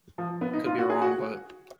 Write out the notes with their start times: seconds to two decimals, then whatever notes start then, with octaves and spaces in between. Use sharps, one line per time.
0.18 F3
0.41 B3
0.53 D#4
0.66 F4
0.78 F#4
0.90 G#4
1.02 F#4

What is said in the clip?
Could be wrong, but